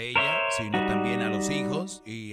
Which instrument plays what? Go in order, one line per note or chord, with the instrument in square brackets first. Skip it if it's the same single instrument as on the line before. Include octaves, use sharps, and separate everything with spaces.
[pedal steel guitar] A#4 C5 C#5 E5 C6
G3 D#4 F#4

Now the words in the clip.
ella, sino también a los hijos, y